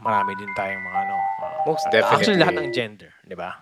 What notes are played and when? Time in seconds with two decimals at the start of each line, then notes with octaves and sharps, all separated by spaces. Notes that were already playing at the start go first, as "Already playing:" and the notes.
0.05 B5
0.21 F#6
0.48 C7
0.69 B6
0.95 G5
1.19 A5
1.42 D#5
1.58 G5
1.74 D#5
1.94 D5
2.19 B6
2.49 F4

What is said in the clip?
Marami din tayong mga ano. mga- Most Actually, definitely. lahat ng gender, di ba?